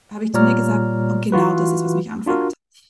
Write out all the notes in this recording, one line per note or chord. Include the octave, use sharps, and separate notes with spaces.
A#2 G3 C#5 D5 A#5 F6
E3 F4 F#4 B4
D4 F4 F#4 A#4